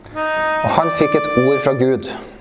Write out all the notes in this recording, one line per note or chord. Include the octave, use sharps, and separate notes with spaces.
D#4
D5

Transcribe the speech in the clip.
Og han fikk et ord fra Gud.